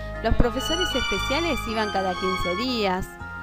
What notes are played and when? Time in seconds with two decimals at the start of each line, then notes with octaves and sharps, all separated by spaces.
0.23 A3
0.57 F#6
0.93 D6
1.79 G6
2.11 C#6